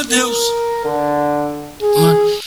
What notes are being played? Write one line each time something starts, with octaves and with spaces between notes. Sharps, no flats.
A#4
D3
G#4